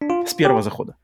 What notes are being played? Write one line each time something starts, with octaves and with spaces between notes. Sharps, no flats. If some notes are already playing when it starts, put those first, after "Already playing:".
D4
F4
G4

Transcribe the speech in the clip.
с первого захода.